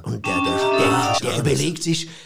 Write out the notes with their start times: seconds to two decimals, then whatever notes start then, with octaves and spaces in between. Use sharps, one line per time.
0.24 C#4 D4 G5 A5
0.45 G4 D#5
0.60 D4 G4 E5 A#5
0.72 C#4 D4 A4 D#6 E6
0.90 F#5 G5 A#5
1.03 D5 D#5 F5 G5 C#6 D#6